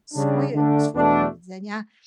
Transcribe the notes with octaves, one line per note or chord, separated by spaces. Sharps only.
C#3 G3 D4
D3 A3 D4
E2 B2 A3 D4